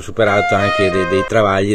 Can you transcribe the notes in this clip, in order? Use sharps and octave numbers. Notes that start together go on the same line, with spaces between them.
F5
D#5
C5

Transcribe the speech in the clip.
superato anche dei, dei travagli,